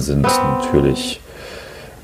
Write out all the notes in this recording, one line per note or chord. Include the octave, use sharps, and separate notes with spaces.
B3 C4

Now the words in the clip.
sind, natürlich